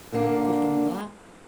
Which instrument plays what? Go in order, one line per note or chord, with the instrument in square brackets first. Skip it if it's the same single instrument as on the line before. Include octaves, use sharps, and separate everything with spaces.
[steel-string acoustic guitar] A#2 D3 A#3 D4